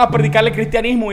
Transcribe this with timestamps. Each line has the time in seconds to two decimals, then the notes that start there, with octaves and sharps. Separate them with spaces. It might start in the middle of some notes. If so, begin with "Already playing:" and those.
Already playing: F#5
0.09 D3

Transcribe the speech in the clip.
a predicar el cristianismo